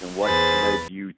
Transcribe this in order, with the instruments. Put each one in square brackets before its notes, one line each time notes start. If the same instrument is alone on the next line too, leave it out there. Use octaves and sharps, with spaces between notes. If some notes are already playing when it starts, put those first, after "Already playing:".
[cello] E2 B4 [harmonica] G#4 C5 [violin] A6